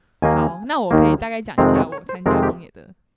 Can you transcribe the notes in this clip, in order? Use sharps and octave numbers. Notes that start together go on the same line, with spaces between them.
D#2 D#3 A#3 G#5
D#2 D#3 A#3
F2 C3 D#3 G#3 C4 F5
C#5
C#5
C5
F2 C3 D#3 G#3 C4 A#4
G4